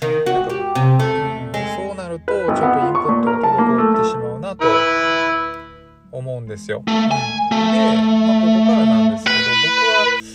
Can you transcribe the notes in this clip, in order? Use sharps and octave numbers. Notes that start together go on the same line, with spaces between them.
D#3
F#4
G4
C3
A3
G#3
B4
G#1
B3
F4
C#6
A#2
A#4
A5
A#3
A3
A3
E4 B4
A3
G#5
A3
B4